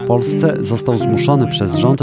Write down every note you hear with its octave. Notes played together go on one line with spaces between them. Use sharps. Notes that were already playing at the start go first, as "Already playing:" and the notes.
Already playing: B2 G3 G4
D3
G3
C3 D#3 G3 F4 F5
D3 F3 D#4 D#5